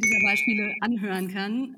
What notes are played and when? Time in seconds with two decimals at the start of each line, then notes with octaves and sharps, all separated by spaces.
0.03 C#7
0.12 D#7
0.20 D7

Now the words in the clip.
dieser Beispiele anhören kann.